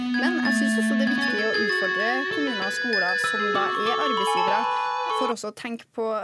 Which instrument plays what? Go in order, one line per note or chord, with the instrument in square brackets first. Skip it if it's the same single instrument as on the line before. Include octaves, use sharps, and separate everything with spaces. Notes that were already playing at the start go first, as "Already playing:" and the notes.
Already playing: [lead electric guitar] B3
[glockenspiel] G#6
[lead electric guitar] A3 [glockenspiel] A6
[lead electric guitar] B3 [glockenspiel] G#6
[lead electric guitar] C#4 [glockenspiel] A6
[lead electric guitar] B4
[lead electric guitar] A4 [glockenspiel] G#6
[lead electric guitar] G#4 [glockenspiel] G#6
[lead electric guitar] F#4 [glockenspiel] A6
[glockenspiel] G#6
A6
[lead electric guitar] A4
B4
[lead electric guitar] B4 [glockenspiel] G#6
[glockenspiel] G#6
A6
G#6
[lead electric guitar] B4 [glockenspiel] E6
[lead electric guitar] G#4
[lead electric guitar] F#4 [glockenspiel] D6
[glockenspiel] C#6
[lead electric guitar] A4 [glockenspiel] D6
[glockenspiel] C#6
B5
G#5
A5
[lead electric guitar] B4 [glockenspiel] A5
[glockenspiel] B5
[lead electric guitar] A4 [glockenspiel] C#6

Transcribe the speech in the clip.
Men jeg syns også det er viktig å utfordre kommuner og skoler som da er arbeidsgivere, for også å tenke på